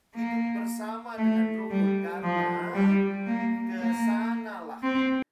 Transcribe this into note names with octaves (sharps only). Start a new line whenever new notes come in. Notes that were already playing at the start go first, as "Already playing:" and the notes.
A#3
A3
G3
F3
G3
A#3
A#3
C4